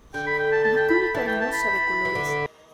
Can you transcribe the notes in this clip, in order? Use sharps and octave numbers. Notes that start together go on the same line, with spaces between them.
D3 G5
B5
G5
A5
A5
G5
B5
B5
E3 A5
G5
A5
B5
E3
D3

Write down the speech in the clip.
una túnica hermosa de colores